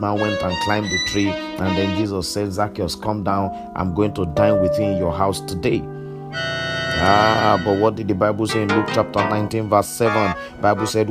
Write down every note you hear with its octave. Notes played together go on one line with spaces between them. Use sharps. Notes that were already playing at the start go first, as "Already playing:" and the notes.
C#5
A#5
B6
D#4
D#4
F5
D5
F2 B2 E5 F#6 G6 A#6
G4 A4 E5
G#3 B3 F4 A#4
C4 C5 D#5
A2 F3 F#3 B3 D#4 G4
D#5 F5 G#5 A5 C#6 D6
C#5
D2 A#2
F#4 A4 B4 D5 D#5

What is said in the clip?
man went and climbed the tree. And then Jesus said, Zacchaeus, come down. I'm going to dine with you in your house today. Ah, but what did the Bible say in Luke chapter 19, verse 7? Bible said,